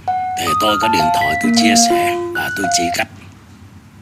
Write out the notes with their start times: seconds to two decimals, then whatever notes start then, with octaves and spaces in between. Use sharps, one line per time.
0.08 F#5
0.47 D#6
0.68 F6
0.83 A5
0.99 F5
1.21 B6
1.44 A#3
1.57 F5
1.72 F5
1.90 F4
2.35 F#6
2.64 F5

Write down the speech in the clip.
thì tôi có điện thoại tôi chia sẻ và tôi chỉ cách.